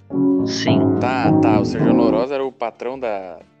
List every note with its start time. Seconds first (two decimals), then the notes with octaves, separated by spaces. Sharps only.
0.10 C#3 F#3 C#4
0.39 A1
0.67 G#2 D#3 F#3 C#4
0.95 A1
1.23 G#2 D#3 F#3 C#4
1.51 E1
1.79 D#2 D#3 F#3 C4